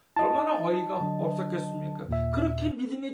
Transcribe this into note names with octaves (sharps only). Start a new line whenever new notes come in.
E4 F#4 D#5 A5
D#4
D3 F#3 D4
D#2 A#2 E5